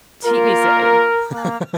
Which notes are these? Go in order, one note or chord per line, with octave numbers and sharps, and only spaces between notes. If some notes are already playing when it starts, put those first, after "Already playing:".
A#3 F4 A#4
A#3